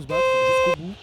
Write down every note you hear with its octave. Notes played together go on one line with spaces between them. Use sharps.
C5